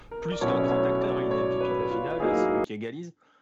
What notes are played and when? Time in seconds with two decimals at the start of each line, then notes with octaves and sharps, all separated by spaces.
0.11 A#4
0.31 D5
0.41 B2 F#3 A3 C#4 E4 C#5
0.71 C#5
1.01 D5
1.31 C#5
1.60 B4
1.90 F4
2.20 F#3 A#3 D#4 E4 G#4